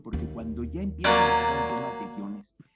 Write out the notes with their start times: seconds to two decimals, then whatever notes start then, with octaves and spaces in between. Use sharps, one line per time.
0.13 D#2
1.04 F#3 A#3 C#4 D5 F#6